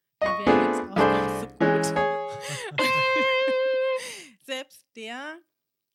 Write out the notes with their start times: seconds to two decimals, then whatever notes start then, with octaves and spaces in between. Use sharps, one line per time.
0.21 D#5 C#6
0.47 A3 B3 C4 D4 F4 G#4
0.96 C2 A3 D4 G#4 C5
1.60 E3 G#3 C#4
1.96 G#4 C#5
2.79 C5